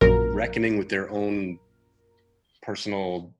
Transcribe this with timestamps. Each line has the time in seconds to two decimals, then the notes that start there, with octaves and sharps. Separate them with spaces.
0.01 A#1 F#2 A#2 A#4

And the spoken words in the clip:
reckoning with their own personal